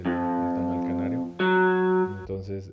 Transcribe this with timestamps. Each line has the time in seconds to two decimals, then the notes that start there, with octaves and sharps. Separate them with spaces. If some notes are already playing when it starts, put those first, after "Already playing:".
0.05 F2
1.40 F#3